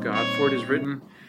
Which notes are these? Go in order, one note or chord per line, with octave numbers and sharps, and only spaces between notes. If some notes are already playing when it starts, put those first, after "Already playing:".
Already playing: A#2 G3 C4 D#4 G4
C#5
C3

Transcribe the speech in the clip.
God, for it is written,